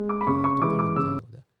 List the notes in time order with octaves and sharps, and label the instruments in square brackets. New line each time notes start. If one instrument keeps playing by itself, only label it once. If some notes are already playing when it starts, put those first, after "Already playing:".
Already playing: [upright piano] G#3
D6
B5
C#3 C#6
C#6
E3 G#3 D6
D6
C#3 E6